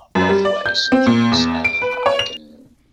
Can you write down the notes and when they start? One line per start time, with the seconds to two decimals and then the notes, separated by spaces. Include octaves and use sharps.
0.15 F#2
0.29 G3
0.45 D5
0.66 G6
0.92 C4
1.06 A#2
1.32 E2
1.64 D7
1.82 B4
2.06 C#5
2.19 F7